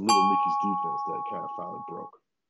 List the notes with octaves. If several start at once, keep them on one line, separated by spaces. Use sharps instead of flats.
G#5 C#6